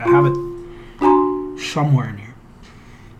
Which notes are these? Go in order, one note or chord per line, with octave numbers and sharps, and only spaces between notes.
F4 C6
D4 F#4 G#5 A#5 C6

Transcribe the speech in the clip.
I have it somewhere in here.